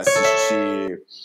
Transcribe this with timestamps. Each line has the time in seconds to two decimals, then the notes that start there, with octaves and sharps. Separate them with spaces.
0.06 C#5
0.15 A4
0.24 E5